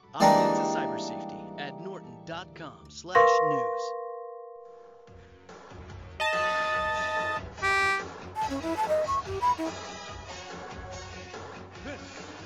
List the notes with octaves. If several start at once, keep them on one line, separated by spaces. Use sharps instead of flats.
E3 G3 G#3 A#3 D4 D#4
A#4 B4 F5 C6 C#6 A#6
D#5 A5
G4
A5
C#4
E4
A5
D#5
C#6
G4
B5
E4